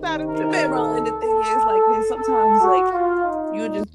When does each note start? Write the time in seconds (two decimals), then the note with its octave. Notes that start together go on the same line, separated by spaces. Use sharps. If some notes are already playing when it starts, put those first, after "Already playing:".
Already playing: C3 D#3
0.26 A#4
0.74 A4
1.20 A4
1.67 A4
2.14 A4
2.60 F#4
2.92 F4
3.22 D#4
3.53 A#2